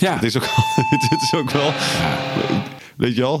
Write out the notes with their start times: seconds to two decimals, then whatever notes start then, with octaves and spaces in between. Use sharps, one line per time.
0.45 A5
1.51 C#3 C4